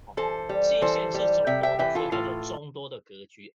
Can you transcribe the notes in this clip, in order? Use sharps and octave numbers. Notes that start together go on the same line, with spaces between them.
E3 A4 C5
G3
E3 A4 C5
G3
C3 E5 G5
E5 G5
E3 E5 G5
F4 A4
A2 F4 A4